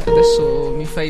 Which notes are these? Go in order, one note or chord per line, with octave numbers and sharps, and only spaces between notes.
A#4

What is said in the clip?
Adesso mi fai